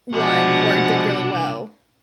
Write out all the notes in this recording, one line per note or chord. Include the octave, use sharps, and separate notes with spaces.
C2 B2 F3 G#3 D4 F#5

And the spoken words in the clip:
won or did really well.